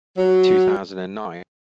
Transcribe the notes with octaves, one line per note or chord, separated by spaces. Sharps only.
F#3